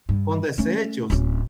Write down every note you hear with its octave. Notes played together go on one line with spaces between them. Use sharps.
G2
A3 C#4
D1 C#4